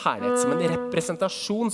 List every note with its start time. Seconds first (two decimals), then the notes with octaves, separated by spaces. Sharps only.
0.20 B3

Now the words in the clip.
herlighet. Som en representasjon,